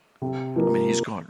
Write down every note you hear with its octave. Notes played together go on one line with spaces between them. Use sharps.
C3
F3 A#3